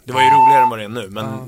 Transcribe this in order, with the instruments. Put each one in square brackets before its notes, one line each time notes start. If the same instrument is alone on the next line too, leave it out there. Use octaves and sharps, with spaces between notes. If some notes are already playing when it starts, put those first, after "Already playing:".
[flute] A5